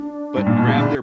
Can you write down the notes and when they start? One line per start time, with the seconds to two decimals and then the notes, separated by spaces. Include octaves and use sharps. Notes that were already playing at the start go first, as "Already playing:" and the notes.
Already playing: D4
0.36 G2
0.47 A#2
0.56 B2
0.67 C#3
0.77 D3 E4